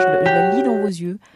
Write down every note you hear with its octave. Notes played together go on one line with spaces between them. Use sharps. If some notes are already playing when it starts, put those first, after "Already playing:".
Already playing: F#4 C#5
G4